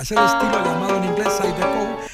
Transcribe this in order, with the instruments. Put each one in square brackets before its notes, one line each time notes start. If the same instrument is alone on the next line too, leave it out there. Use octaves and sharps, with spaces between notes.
[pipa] A#3 [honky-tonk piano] C#4 C#5
[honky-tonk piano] C4 C5
[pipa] G3
[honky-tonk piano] B3 B4
[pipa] G3 [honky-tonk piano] A#3 A#4
[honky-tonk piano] G#3 G#4
[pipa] G3 [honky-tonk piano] G#3 G#4
[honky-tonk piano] A3 A4
[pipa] G3 [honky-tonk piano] C#4 C#5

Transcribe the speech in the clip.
Es el estilo llamado en inglés Sideco,